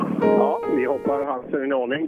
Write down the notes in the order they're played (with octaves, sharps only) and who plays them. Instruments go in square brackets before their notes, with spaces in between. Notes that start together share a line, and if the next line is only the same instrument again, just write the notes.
[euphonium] G#3 [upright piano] A#4
[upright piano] G#4
A4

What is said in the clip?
Ja, vi hoppar Hansen en aning.